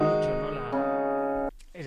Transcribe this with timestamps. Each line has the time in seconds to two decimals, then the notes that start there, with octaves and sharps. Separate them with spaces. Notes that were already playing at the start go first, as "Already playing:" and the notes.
Already playing: D#3 G#3 D#4 F#4
0.72 C#3